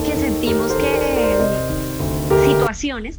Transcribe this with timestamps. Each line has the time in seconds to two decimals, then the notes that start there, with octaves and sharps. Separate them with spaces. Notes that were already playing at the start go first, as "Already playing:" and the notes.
Already playing: D#2 D#3 A4
0.16 D#3
0.47 D#2 G4 A#4
0.70 A4 C5
0.78 D#2
0.93 A#4 D5
1.08 D#2
1.16 A#4 D5
1.23 C5
1.31 D5
1.39 C3 C5 D#5
1.69 D#3
2.00 D2
2.30 D2 G4 A#4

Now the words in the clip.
que sentimos que mm, situaciones